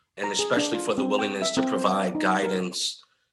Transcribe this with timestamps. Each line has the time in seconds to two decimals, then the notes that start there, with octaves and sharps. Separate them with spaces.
0.24 A#5
0.39 G#4
0.57 D4
0.73 F4
0.98 C4
1.19 G5
1.42 E5
1.57 C4
1.76 C5
1.93 D5
2.15 D#4
2.43 A#4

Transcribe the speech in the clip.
and especially for the willingness to provide guidance